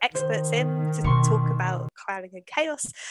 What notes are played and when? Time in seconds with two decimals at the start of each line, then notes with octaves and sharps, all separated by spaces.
0.15 D#3 C5
1.04 B2 C6 C#6 C#7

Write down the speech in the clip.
experts in to talk about clowning and chaos.